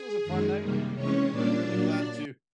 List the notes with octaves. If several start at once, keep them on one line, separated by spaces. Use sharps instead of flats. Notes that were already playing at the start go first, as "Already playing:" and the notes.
Already playing: G#4
F#2 D#3 G#3
C3 D#3 G3 A#3
C3 E3 G#3 C#4 C#5
A#2 G3 A#3 D4 D5
A#2 F#3 A#3